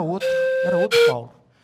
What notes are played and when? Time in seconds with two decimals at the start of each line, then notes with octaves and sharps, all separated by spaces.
0.21 C5
0.91 A#4